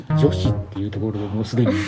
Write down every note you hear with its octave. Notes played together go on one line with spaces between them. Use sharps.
D#3
F#2
G#2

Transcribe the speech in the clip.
女子っていうところでもうすでに